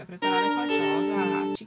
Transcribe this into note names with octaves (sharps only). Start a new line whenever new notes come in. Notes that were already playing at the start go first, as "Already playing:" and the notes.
D4 A#4
D4
G4 A4
D4
G3 A4